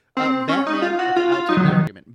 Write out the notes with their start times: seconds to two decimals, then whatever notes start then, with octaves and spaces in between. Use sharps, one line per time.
0.17 C4
0.49 C#4
0.67 D#4
0.82 F4
0.99 F#4
1.16 F4
1.32 F4
1.49 D#4
1.57 F#3
1.65 D#3